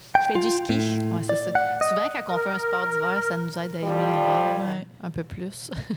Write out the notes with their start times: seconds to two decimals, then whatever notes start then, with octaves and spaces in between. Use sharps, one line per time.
0.15 G5
0.35 F4
0.69 A2
1.29 D5
1.55 F#5
1.81 D#5
2.28 A#4
3.83 F2 F3 G3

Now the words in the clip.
Je fais du ski. Ouais, c'est ça. Souvent, quand on fait un sport d'hiver, ça nous aide à aimer l'hiver Ouais. euh, un peu plus.